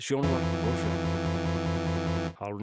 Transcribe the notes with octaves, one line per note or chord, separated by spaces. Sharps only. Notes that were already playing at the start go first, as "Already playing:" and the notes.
F2 E3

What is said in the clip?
sjónvarp og svefn. Hálf